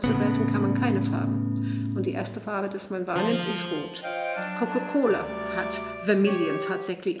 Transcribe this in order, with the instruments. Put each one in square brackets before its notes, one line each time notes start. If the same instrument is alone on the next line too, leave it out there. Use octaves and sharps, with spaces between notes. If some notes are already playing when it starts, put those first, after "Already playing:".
[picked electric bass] A2 C#3 B3
[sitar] F3
[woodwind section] F4 C5 C#5 D#5 F5 G5
F#3 D4
D2 C3 G3 D5 D6
G4 C#5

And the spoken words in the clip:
zur Welt und kann man keine Farben. Und die erste Farbe, die man wahrnimmt, ist Rot. Coca-Cola hat Vermilion tatsächlich